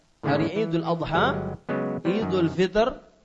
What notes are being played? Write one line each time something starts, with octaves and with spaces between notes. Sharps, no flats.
A2 D3 D#3 G#3 A#3 C#4
E3
G1 F#3 G#3 G4 F#5
C#3 F#3 G#3 B3
G3 B3 F#4 C5
F#2 D#3